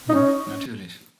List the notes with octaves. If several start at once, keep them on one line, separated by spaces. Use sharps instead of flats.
D#4
C#4